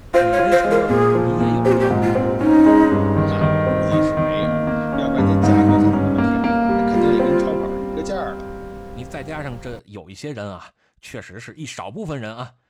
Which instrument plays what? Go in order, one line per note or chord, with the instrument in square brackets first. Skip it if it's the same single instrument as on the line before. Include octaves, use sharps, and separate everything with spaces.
[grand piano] F4 [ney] C5
[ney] C#5
[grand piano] F4
[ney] C5
[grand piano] G#3
[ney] A#4
[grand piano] A#2 [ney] G#4
[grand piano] F3
A#2
[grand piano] C4 [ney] G4
[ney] F4
G4
[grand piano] G#2
[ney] F4
[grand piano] C4
[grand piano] C#4 [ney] D#4
[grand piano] G#3
G2
D#3
D#3
C4
[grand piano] D#3 [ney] D#4
[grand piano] D#3
A#3
A#3
C#4
G2
[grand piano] G#2 [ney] D#4
[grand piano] G#2
C#4
A#3
A#3
G3
[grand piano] G3 [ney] F4
[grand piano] C4